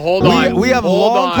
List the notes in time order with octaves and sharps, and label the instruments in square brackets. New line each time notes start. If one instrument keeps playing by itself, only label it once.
[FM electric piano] F2 A#3 F#4